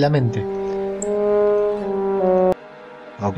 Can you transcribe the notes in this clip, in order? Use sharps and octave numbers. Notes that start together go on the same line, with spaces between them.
G3
G#3
G3
F#3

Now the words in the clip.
la mente. Ok.